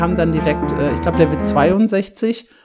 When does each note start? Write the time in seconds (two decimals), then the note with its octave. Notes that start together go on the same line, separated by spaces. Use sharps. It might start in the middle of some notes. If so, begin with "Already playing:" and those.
Already playing: D2
0.11 A3
0.37 F3
0.62 D3
0.87 E2
1.13 C4
1.39 G#3